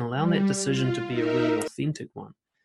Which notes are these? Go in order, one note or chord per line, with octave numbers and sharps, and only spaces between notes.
G3
F4
D#4 A#4 E5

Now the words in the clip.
Allow that decision to be a really authentic one